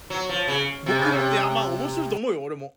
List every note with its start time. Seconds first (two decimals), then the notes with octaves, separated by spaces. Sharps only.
0.10 F#3
0.29 F3
0.48 C#3
0.86 C3
0.99 C#3
1.11 C3